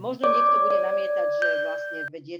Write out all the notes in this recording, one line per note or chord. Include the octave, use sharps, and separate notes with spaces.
C#5 D5 D6
D5
G6